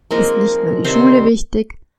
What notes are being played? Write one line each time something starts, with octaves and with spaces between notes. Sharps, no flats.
F3 G#3 A#3 C4 D#4 A#4
C3 D#3 G3 C4 C5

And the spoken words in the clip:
ist nicht nur die Schule wichtig,